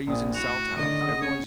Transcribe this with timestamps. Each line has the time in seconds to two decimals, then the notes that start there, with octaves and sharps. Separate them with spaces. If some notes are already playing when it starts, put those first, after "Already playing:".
0.07 A#1 A#2 D#6
0.34 A2 F#4 F7
0.76 D3 D#3 D#5
1.00 C#3 F#5 D#6
1.22 C#4 C#5